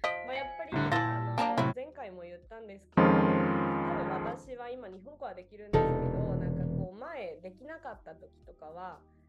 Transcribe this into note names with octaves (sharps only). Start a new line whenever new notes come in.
F3 D#5 B6 D7
G#5 C#7 F#7
C2 A2 D3
A#2 E3 E4 F4 A5 A6 A#6
F3 A#3 D4 G5 A5 A#5
A2 C3 F#3 E4
F2 D#3 F3 G#3 C#4 F4
E1 C3 E3 D#4 F4 A4